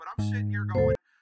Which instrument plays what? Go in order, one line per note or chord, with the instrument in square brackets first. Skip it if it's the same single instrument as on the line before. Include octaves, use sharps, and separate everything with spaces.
[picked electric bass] G#2
[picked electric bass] D2 G#2 B2 [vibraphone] A4 C5